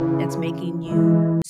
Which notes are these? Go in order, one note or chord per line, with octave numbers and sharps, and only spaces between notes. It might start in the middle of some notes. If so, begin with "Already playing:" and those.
Already playing: C#3 E3
E3 G#3